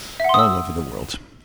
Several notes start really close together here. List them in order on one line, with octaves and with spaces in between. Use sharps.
E5 F#5 C6 D#6 E6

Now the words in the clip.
all over the world.